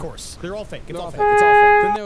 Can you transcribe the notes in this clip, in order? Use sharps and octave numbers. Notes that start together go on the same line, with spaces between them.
G#4